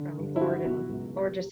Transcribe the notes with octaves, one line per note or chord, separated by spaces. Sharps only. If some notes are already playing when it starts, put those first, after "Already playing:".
Already playing: D3
G2
E4
F#3 F#4
B2
C#2
G3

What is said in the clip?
from you, Lord. And Lord, just